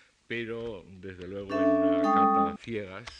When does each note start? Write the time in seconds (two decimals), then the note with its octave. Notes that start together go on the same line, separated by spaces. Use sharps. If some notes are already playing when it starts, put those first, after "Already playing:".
1.50 C#4 D4 A4 E5
2.03 G3 G#3 C#4 A4 G5 D#6